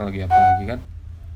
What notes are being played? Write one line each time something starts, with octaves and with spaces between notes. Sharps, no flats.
F#5